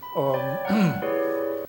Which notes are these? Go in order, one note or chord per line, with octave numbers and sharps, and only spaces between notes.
B5
C#5 D5 G5 A6
F#5 A#5 F6 F#6
E4 G4 G#4 B4 C#5 D5